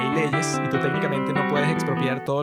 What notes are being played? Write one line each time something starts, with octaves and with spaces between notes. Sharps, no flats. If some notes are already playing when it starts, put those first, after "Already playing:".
Already playing: A3 F#4 A4
D3
D3 E4 G4
C4
E3 F#4
G3
C4
G3 F#4
B3 F#4 A4
E3
B3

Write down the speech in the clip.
hay leyes y tú técnicamente no puedes expropiar todo